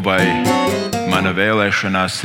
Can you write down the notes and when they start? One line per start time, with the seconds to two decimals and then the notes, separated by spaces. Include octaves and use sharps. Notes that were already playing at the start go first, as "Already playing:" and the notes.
0.18 F3 B3 D4
0.45 F#3 C4 D4 F#4 C#5
0.67 G3 G#3 E4 C5 D#5
0.93 A#3
1.11 G2 D#3 F#3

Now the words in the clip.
vai mana vēlēšanās